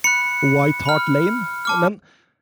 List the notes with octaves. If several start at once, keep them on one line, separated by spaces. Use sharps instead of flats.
B5 F#6 C#7
B5 F6
A5 D6 F6